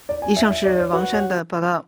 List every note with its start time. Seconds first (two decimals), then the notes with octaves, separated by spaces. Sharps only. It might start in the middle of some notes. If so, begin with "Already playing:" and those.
0.09 D5
0.22 G#5
0.37 E5
0.51 E5
0.65 D5
0.79 C#5
0.93 F#4 B4
1.12 C#5